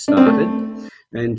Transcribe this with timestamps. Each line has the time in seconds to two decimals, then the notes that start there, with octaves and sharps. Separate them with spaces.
0.08 D4
0.17 C4
0.26 A3